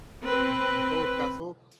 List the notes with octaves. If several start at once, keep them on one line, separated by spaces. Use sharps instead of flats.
C4 B4